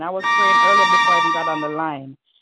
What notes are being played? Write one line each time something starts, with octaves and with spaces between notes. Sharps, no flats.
A#5 D6